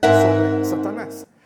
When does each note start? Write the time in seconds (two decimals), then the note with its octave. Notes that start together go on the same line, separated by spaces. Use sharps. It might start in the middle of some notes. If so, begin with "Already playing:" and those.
0.03 G#2 C4 A#4 E5 F#5